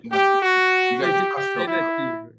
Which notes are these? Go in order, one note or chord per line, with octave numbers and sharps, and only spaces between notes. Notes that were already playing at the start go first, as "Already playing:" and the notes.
G4
F#4
G4
G4
E4